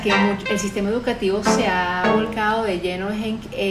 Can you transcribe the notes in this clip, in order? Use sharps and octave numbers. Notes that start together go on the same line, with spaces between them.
G2 G3 C5 G5 A#5 B6
C5
D3 F#3 A3 C4
D#3 A3 C#5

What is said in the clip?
Que mucho- el sistema educativo se ha volcado de lleno en,